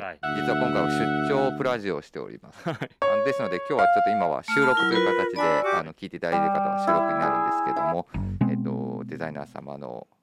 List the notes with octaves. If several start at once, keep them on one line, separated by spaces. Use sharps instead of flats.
D2 E5 F#5
C#5
F5
A3 F6
A5 B5
F#3 E4 A#4
F4 A#4 B4
D4 D5 G#5 B5 E6
F#4 G4 D6
G3
E4
G#4
E4
F#1
B2 G#3 B3 C4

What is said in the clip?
はい、実は今回は出張プラジオをしております。はい。あのですので今日はちょっと今は収録という形であの聞いていただいている方は収録になるんですけども、えっとデザイナー様の